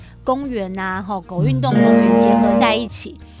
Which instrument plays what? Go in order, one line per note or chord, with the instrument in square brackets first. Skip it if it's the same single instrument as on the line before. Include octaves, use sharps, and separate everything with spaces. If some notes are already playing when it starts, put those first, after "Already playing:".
[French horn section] A#2 [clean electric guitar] G#3 A#3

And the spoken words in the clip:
公园呐，吼狗运动公园结合在一起，